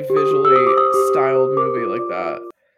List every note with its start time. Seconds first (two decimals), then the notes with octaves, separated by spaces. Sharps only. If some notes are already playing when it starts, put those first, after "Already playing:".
Already playing: C5
0.10 G4
0.17 D#6
0.31 G4
0.45 E6
0.52 C5 D#6
0.67 D6
0.73 C5 D#6
0.94 G4
1.15 G4
1.36 C5
1.57 A#4 D6
1.77 F4
1.99 D5
2.20 F4